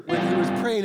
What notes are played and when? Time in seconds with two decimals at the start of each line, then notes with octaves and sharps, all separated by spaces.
0.09 F4
0.13 B3
0.17 G3
0.21 C4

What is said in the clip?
when he was praying